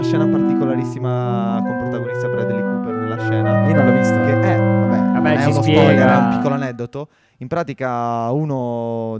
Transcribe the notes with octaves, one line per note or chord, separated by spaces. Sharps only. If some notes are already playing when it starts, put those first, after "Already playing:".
Already playing: B2 E4
G3
B3
B2
B2
G3
B3
C5
B2
B2 B4
G3
B3
A2 A4
A2 B4
G3 D#5
B3 C5
A2
A2
G3
B3
A2
A2
G3
C5
B3